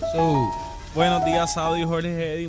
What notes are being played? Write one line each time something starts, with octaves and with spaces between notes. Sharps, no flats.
E5
G#5
A#5
F#5
F#5
E5
G#5
G#5